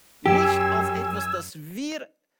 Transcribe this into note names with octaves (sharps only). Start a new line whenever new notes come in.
F#2 G4 G#5 E6